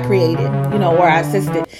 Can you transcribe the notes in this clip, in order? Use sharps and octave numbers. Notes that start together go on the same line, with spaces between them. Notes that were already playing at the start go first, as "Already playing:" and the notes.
Already playing: B2
C#3
C#3
C#3
E3
D3
E3